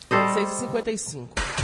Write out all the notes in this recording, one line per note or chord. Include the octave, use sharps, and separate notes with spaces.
G3 A4 C5 D#5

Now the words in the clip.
6h55.